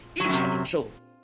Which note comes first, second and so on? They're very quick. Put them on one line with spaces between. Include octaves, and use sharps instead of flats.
F#3 A2 F#2 C3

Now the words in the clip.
一起来领受。